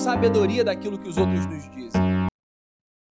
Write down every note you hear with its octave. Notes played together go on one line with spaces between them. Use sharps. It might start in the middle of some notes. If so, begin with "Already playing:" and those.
Already playing: G3 C4 D#4
G2
F#2
F#2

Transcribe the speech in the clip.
sabedoria daquilo que os outros nos dizem.